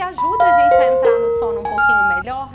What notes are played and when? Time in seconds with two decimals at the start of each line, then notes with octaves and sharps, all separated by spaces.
0.18 B5
0.40 F5
0.71 C5
1.05 A#4
1.65 G#5
1.78 F6